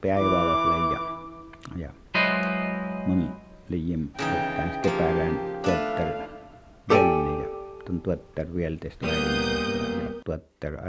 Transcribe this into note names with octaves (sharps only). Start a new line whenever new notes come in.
E3 D6
F#3 G#3 E4 B4 C5 D#5
C#3 E3 D#4 G5
F3 A#3 G4
A3 D4 A4 B4 F5
G4 A4 D5 D#5 G5 G#5
A#2 G3 B3 A#4 D#6 G6